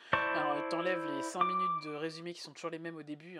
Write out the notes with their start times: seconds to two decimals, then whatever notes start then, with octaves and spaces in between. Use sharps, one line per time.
0.13 E4 C5 D5 A5 C#6
1.41 D6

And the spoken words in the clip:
Alors euh, t'enlèves les 5 minutes de résumé qui sont toujours les mêmes au début.